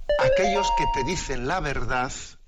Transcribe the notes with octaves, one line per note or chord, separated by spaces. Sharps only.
D5
C5
C#5
F5
A#5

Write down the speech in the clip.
aquellos que te dicen la verdad